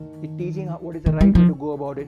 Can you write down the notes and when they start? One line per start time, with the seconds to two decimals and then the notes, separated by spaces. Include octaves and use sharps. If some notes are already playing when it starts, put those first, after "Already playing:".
Already playing: D#3
1.06 D#3
1.21 G3
1.35 F3